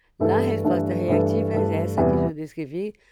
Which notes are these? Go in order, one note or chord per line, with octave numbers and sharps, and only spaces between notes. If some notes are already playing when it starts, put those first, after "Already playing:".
G2 E3 A3 D4 A4
G2 E3 A3 D4 A4
G2 E3 A3 D4 A4
G2 E3 A3 D4 A4
E2 C3 E3 G3 B3